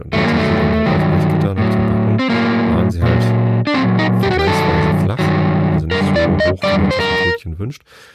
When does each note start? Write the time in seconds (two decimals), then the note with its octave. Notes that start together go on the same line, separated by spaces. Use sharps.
0.13 G2 D#3 F#3 A3
0.25 A#3
0.37 A3
0.86 G2 D#3 F#3
1.58 A2 F#3
2.19 C4
2.30 A2 F#3 A#3
3.02 A#2 F#3
3.67 D4
3.74 A#2 F#3 C4
3.99 D#4
4.23 G4
4.31 F#4
4.39 G4
4.46 G2 D#3 F#3 A4
5.19 G2 D#3 F#3
5.91 F#2 D3 G3 A#4
6.16 D5
6.40 D#5
6.63 F#2 D3 G3 D5
6.91 C5
7.00 A#4